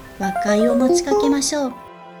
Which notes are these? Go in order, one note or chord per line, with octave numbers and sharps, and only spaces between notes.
G5
F5
D#5
D#5
C#5
C5
F4
G#4
A#4